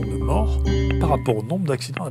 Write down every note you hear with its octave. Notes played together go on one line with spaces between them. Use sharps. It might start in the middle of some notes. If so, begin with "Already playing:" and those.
Already playing: C#2 B2 G3 C#4 G4
C#2
B2 G3 C#4 G4
B2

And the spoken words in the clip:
de morts par rapport au nombre d'accidents n'a